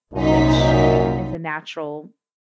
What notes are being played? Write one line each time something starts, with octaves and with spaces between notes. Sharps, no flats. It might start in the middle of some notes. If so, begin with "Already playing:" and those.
C2 F#2 A#2 D#4 B6